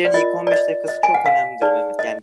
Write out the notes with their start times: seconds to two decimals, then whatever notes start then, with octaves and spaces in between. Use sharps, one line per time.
0.05 D5
0.14 F4 A#4 D#5
0.47 D5
0.52 D#5
0.88 D#5
1.03 G#5
1.14 F#5
1.26 F5
1.62 D#4 G#4 B4 D5
1.99 D#5